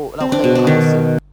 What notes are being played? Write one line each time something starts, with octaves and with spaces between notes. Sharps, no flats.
C4
D4
B2
D4
D#3